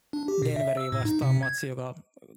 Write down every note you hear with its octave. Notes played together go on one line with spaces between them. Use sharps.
D4
G4
B2
E5
E6
A2
D#4
C3
G#6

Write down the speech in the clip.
Denveriin vastaan matsi, joka on